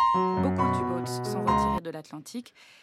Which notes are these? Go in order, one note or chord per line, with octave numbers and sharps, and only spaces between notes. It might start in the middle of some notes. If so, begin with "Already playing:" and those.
Already playing: A#5 C6
F#3
F#2
B2 B5 C#6
B2
B2
G#3
C#2 A#5 C6